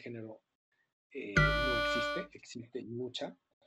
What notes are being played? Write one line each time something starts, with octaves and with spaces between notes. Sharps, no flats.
G#1 D4 F6 B6